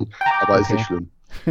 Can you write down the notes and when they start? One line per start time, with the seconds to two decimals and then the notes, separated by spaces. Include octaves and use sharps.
0.21 G5
0.26 A#5
0.31 D6